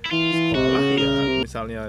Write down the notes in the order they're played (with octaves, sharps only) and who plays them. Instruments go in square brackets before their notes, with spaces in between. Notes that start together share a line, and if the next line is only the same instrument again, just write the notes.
[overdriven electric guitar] E4
[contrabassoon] E3 [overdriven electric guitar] F4
[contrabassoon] E3
[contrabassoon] C3 [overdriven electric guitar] F#4
[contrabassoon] C#3
[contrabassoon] C#3 [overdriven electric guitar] A#4
[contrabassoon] C3